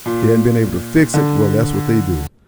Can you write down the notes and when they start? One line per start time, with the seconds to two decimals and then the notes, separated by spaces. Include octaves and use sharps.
0.06 A#2
1.14 D3